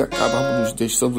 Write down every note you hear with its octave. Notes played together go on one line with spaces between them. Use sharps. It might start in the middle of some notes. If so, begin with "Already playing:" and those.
C#4 F4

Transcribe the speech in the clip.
acabamos nos deixando